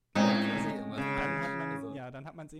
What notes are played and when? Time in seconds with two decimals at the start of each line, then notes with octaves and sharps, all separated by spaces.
0.15 A2 G#3 C4 C#4 D#4
0.98 C#3